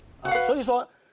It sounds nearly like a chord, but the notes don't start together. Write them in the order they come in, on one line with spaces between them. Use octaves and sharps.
F#4 F#5 F5 B4